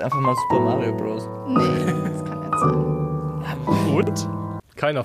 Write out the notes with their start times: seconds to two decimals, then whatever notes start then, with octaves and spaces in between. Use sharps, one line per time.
0.12 C#6
0.25 C6
0.37 B5
0.50 A2 F#3 B3 A#5
1.56 G2 D#3 F#3 B3 D#6
2.53 D#6
2.61 D#2 D3 F#3 B3 D6
3.67 G#2 E3 G3 B5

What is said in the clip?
einfach mal Super Mario Bros. Nee, das kann nicht sein. Und? Keiner